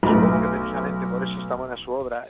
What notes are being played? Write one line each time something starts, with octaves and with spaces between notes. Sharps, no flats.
B1 A3